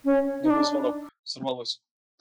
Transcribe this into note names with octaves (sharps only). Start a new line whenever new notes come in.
C#4
D#4
D4